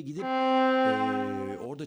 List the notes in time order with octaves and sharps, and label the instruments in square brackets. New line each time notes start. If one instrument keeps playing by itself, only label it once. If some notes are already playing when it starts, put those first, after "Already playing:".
[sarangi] C4